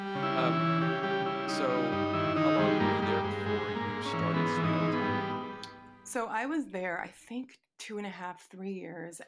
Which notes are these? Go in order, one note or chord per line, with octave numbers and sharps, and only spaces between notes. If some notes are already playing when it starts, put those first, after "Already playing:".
Already playing: G3
C#3
E4
E3
E4
C#3
C#3 G4
G3 G4
C#3 E4
G3 D#4
G3 D#4
G2 D#4
D#3 E4
D#3 D#4
G3 G#3
G2 A#3
G2 G3
G2 G#3
G#2 G#3
G#2
A#3
G#2
C#4
E3
G#2 B3
E3
D#4
G#2
B3
G3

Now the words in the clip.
um, so how long were you there before you started Sweet on Top? So I was there, I think, two and a half, three years.